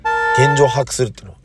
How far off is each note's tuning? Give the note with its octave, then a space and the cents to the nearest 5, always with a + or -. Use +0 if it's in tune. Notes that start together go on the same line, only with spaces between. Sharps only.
A#4 +0 A5 +0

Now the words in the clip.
現状を把握するっていうのは。